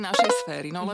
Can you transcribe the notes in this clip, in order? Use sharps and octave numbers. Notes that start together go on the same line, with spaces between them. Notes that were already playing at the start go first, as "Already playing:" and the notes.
C#5
F5
D#5
B4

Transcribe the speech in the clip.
našej sféry, no mm-hmm.